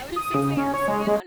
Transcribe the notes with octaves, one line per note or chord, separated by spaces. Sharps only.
D#6
C#3
C#4
C#5
G#3
G#3